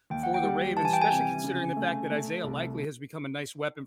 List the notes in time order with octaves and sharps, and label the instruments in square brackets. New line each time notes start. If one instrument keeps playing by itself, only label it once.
[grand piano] D#2 [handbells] G5
[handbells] F#5
G5
[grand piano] G3
[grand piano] E3 [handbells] A5
[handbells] G#5
G5
G#5
[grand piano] C3
C#3
A3
A3
C2